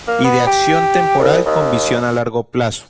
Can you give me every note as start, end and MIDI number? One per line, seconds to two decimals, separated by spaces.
0.08 0.21 58
0.24 0.43 59
0.47 1.17 67
1.20 1.40 36
1.46 1.98 39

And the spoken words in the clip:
y de acción temporal con visión a largo plazo.